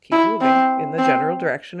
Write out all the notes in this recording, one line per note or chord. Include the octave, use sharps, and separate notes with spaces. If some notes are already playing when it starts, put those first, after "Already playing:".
E4
C4
C4